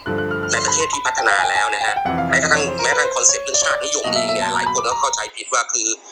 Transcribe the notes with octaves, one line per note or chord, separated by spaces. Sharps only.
G2 D3 F3 A3 F#6
F#6
F6
F6
C6
B5
C6
B5
A5
G5
F5
G#5
G5
G#5
G5
F#5
G5
F2 C3 E3 F#5
F5
E5
D#5
C#5
C5
A#4
B4
C5
C#5
D5
C#5
D5
B2 F#3 A#3 D#5
E5
E5
A5
A#5
B5
D6
A#5